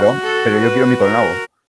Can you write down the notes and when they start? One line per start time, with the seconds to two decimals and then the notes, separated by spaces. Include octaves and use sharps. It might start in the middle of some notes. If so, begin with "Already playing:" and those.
Already playing: F#4
0.23 A4
0.61 B4
1.00 A#4